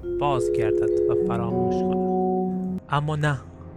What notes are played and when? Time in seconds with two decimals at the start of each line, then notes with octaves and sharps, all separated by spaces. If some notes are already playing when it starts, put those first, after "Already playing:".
0.03 F4
0.33 G#4 B4
0.62 F4
0.91 G#4 B4
1.20 F#3
1.50 B3 F#4 C#5 F#5
1.79 F#3
2.08 B3 F#4 C#5 F#5
2.38 F#3